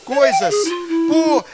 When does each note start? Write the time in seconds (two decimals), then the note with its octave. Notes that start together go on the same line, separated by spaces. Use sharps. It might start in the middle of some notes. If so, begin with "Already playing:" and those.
0.11 C#5
0.21 E5
0.31 G5
0.40 F5
0.50 G#4
0.65 E4
0.69 F4
0.88 E4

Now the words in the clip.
coisas: por